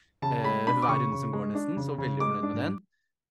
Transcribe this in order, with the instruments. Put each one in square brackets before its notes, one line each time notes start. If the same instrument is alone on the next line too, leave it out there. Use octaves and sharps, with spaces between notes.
[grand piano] C#3 A5
G#3 B5
D4 B5
D6
C#3 C#6
C#3
G#3
D4
C#3
C#3
G#3 D6
D4